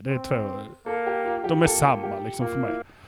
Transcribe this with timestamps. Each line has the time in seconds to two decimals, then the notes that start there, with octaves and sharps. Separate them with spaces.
0.09 C4
0.86 A#3 A4
1.06 G4
1.25 F4
1.44 G4
1.64 A#3 A4
2.03 G4
2.41 A#3 F4
2.67 E4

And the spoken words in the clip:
Det är två... De är samma liksom för mig.